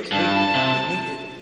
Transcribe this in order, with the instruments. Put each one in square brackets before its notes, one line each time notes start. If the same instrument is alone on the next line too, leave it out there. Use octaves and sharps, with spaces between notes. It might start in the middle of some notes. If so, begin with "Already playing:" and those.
[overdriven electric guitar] G2 [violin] A5
[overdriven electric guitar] C3